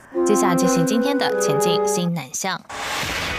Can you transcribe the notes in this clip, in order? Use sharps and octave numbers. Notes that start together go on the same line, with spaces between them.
C4 F4
B4
G3 G#4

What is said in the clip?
接下来进行今天的前进新南向。